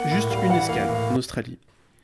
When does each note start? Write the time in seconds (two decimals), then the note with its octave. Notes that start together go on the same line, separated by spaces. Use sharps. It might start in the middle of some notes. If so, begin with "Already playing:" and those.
Already playing: A#3 F#5
0.11 A2
0.30 G3 F5
0.49 E3 F#5
0.69 A#3 F5
0.89 A2
0.95 F5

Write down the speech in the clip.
juste une escale en Australie.